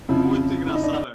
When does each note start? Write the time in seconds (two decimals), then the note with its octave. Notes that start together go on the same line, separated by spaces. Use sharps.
0.08 F2 C#3 F3 E4
0.66 E4
0.75 D#4
0.83 D4